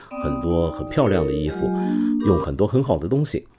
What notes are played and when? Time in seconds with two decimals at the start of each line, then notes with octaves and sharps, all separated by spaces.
0.11 B3 C4 D5 G5 D#6
0.50 D#4 D5 G5
1.00 D#4 A4 A#4 C#5
1.47 F#3 G#3 F4 G4 D#5 G#5
1.79 A#3 D4
2.20 C#4 G4 A#4 B5 D6